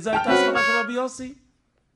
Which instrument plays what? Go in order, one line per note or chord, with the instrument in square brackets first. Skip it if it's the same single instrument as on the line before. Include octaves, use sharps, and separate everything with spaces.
[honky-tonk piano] G5 A5 F6
[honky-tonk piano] C4 C#4 F#4 [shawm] B4
[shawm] C#5 [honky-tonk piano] F6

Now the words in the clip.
זו הייתה הסברה של רבי יוסי.